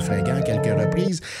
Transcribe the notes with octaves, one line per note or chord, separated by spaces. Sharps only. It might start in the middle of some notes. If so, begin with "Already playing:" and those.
Already playing: D2 F3
A#3 F5
E5
F3
D#5
C#3
A4
D3 A#4
A4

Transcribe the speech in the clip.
fringants à quelques reprises.